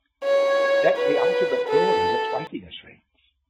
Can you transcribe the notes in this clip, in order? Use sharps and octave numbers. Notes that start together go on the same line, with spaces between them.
C#5
B4
A4